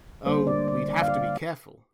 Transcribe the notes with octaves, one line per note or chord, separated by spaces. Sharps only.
D3 G3 A#3 C5
D5
D5
D5
F5
D5